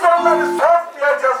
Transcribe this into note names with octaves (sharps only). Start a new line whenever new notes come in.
A#3 C#4 F4 A5 C#6
A5 C#6